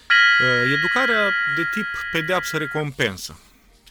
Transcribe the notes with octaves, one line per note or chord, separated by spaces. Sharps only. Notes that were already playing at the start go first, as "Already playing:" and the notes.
F6 G#6 A#6 B6 D#7 F#7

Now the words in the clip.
Uh, educarea de tip pedeapsă-recompensă